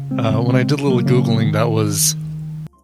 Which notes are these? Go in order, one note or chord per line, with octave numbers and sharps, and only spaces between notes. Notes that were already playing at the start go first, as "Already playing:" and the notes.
Already playing: C#3
G#3 C4
C#3
G#3 C4
C#3
F#3 A#3
C#3
F#3 A#3
D#3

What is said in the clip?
uh, when I did a little googling, that was